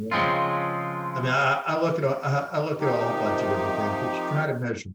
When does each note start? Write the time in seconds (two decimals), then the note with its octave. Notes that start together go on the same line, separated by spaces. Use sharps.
0.11 C#3 F3 G#3 C4 F4
2.80 C3 D#3 F3 D#4 G4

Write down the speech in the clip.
one. I mean, I, I look at a, I look at a whole bunch of different things, but you try to measure